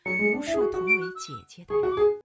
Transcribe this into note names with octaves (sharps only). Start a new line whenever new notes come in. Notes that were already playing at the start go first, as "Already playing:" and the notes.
F#3 C#7
G#3
D4
E4
G#4
F#4
F#4
D7
F#6
E6
G#4 C#6
F#4
D6
G#4